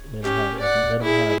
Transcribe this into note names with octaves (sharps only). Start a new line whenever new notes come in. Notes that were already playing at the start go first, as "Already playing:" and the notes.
C#4 G4
D5 F#5
E4 G#4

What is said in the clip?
And they don't have as they don't have